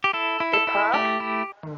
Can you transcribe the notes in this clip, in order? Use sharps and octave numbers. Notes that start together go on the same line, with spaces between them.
G4
E4 A4
E4
A4
E4
A3 G4
E4